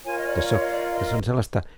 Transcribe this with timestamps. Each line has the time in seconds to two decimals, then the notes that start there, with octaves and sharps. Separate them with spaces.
0.05 F4 A#4 C#5 G#5
0.18 D#5
0.27 D5
0.37 D5
0.48 C#5
0.59 D#5
0.70 D5
0.92 D#5